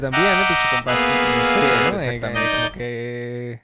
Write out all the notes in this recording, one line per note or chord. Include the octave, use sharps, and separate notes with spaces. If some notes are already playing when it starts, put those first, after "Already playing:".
D#5 E5 F#5 G5 A#5 D6
A#3 B3 G#4 B4 E5 F5
D#4 D5 D#5 G6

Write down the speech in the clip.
tan bien, ¿eh? Pinche compás eh, chueco, Sí, ¿no? Eh, eh, exactamente. como que...